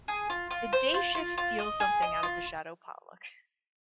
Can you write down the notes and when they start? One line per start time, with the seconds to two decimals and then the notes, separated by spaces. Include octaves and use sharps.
0.08 G#4
0.30 F4
0.51 F4
0.73 C5
0.94 F4
1.15 F4
1.38 F4
1.59 D#5
1.80 G#4
2.02 D#5
2.23 F4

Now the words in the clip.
The day shift steals something out of the shadow potluck.